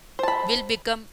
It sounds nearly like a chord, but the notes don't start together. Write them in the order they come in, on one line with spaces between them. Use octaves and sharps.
C5 A5 B5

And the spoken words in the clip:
will become